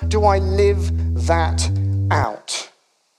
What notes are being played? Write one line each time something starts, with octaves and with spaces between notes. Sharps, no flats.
E2
G2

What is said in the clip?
do I live that out?